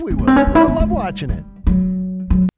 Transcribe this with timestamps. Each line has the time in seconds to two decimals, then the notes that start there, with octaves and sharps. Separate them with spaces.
0.11 C4
0.19 B3
0.27 C4
0.36 C#4
0.47 D4
0.55 E4
0.68 B3
0.80 A3
0.93 G3
1.29 G3
1.67 F#3
2.30 F#3